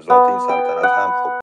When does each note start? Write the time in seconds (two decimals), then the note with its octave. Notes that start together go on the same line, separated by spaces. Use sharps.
0.10 B3
0.49 G5
0.83 F#5